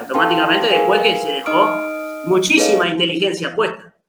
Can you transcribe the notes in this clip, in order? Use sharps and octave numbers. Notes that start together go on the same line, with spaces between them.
A4 B4 F5 G5 A5 C6
G#4 A#4 B4 F5 G#5
D#4 D#5 D#6 F6 D7
G#4 A4 B4 C#5 D#5 F5